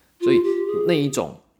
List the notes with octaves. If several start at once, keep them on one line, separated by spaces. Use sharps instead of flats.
F4
G4
G#4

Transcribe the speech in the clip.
所以那一种